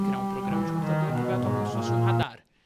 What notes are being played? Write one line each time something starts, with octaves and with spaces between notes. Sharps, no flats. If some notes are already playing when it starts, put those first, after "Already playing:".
Already playing: G3
E3
D#3
B2
G#2
A#2